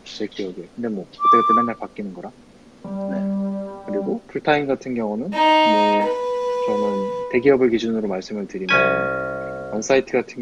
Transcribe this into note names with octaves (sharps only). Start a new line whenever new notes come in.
D6
G3
D#4
B4
C2 C#4 G#5